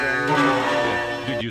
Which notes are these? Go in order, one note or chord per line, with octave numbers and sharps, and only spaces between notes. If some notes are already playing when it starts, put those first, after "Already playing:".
Already playing: B2
D3
C#3
C3
B2
A#2